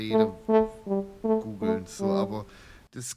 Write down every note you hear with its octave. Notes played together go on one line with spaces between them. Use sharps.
A3
A3
G3
A3
A3
G3